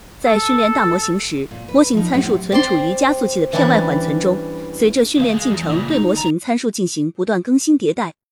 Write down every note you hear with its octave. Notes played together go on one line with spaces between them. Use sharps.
A4
A#2
B4
F3 D#4
A2 F#3 C4 G4 C5 F#5
C4 G4 D5 C6
E3 G3 C#4 D4 E4
D2 F5
G#3
E2
A#2 C#3
D#4
C#2 A#5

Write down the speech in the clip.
在训练大模型时。模型参数存储于加速器的片外缓存中，随着训练进程，对模型参数进行不断更新迭代。